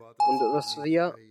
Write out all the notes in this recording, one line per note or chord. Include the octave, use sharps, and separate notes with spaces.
G#5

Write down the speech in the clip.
und dass wir